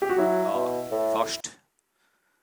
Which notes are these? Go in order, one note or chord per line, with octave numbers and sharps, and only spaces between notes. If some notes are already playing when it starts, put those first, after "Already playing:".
G4
F#4
F#3 E4
B2
A2